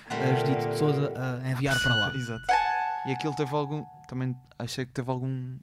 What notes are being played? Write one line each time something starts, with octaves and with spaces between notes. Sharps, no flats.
A#2 D3 G3 A3 A#3 C4 F#5
F#6
F#5 G#5 A5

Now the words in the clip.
a Judite de Souza a enviar para lá. Exato. E aquilo teve algum. Também achei que teve algum.